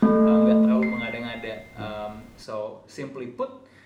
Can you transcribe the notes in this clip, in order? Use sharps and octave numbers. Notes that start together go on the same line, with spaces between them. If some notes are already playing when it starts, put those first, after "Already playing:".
A3
C7